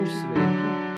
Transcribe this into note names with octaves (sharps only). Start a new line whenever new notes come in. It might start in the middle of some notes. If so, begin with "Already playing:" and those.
Already playing: E3 G3
D3 F#3